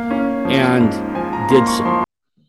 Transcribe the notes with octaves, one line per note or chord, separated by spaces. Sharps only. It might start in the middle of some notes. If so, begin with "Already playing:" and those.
Already playing: A#3 F5
C#4
F3
G#2
F3 G#5
A#5
A#3 C6
C#6
F3 C6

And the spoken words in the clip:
and did so.